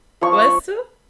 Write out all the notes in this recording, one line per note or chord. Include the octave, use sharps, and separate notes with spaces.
F3 C#6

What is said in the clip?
Weißt du?